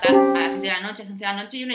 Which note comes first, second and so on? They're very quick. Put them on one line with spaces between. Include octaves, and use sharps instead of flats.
C5 C#4 G4